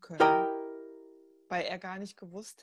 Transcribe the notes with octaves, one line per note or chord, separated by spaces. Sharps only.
E4 G4 A#4 D#5 G5 A#5